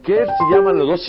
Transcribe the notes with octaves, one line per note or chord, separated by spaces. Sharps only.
D5
G5
C6
G4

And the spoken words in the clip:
qué se llaman los dos